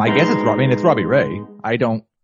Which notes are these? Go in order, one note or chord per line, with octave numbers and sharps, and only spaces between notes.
G#3 B3 D#4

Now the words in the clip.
I guess it's. I mean, it's Robbie Ray. I don't